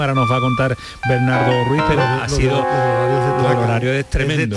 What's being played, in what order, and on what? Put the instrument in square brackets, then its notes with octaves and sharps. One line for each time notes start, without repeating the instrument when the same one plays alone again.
[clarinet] D6
[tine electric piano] G5
C#4 E4 F#5 G5
A#5
G#2 D#4 A#4 C6 E6
G5 A5 C6 F#6 A6
[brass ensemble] C4 F#4 C5 G#5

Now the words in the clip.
ahora nos va a contar Bernardo Ruiz, pero ha sido... Lo, del horario de Lo del horario es tremendo.